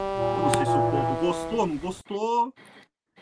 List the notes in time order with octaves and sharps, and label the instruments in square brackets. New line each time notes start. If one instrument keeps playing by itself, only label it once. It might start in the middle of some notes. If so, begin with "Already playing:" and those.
Already playing: [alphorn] G3
[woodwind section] A#2
A#2
[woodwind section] A#2 [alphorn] E3
[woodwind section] A#2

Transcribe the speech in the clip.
Eu não sei se o povo gostou, não gostou.